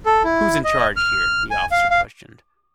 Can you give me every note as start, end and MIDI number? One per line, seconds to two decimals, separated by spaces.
0.06 0.23 69
0.24 0.59 64
0.64 0.87 75
0.97 1.43 89
1.51 1.66 80
1.71 1.87 77
1.90 2.01 77